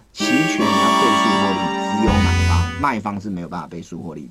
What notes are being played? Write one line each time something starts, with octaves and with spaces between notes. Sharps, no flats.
G#3 D#4 E4 G4 C#5
G3 A3 C#4 E4 G4 D5 A#5 C#6
F2 B3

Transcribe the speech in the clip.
期权你要倍数获利，只有买方，卖方是没有办法倍数获利。